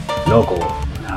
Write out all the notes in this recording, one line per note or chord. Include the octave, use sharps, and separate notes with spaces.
A#4 D5
A#4 D5
A4 C5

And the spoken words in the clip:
loco, una